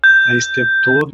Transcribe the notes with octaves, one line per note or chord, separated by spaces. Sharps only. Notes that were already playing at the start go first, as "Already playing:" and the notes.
G6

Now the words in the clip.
há esse tempo todo.